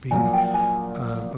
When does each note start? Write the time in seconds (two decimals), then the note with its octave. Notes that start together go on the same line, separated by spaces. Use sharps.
0.11 A#1 A#2 F#3 A#3 G#5
0.33 G5
0.54 G#5